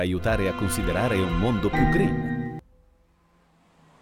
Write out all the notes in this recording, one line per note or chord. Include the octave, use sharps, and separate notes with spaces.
B3 F4
B2 D#3 A#3 G5 A#6 B6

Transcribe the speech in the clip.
aiutare a considerare un mondo più green.